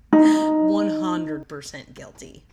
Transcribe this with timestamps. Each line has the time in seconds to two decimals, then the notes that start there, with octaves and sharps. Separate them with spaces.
0.13 D#4